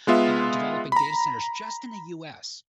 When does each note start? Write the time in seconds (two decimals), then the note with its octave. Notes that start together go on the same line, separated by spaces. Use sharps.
0.07 G#3 B3 F4 E5
0.92 A#5 B5